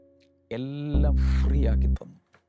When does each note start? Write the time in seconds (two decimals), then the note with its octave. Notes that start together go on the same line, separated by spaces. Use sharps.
0.94 C2